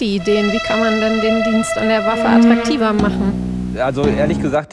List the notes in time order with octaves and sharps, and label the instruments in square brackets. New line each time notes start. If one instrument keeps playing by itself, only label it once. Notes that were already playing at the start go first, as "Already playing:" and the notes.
[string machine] E5
A#3
[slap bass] B1
C#2 F#2 C3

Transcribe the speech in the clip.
die Ideen? Wie kann man denn den Dienst an der Waffe attraktiver machen? Also ehrlich gesagt,